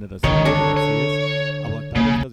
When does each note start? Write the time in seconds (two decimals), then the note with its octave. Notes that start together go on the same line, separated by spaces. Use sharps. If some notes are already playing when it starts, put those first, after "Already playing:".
0.24 D3 D#3 C#5
0.45 D4 A4 C#5
0.77 C#5
1.96 C#3 A#3